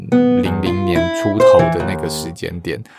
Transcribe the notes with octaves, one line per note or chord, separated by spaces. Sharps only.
B3
E2
F4
E4
C5
E3
D#2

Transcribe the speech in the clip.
零零年出头的那个时间点